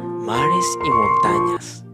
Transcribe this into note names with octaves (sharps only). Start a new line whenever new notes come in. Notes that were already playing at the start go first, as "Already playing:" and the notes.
Already playing: F3
A#4 C6
A#4 C6
C#6
C6
F3 C6
C#6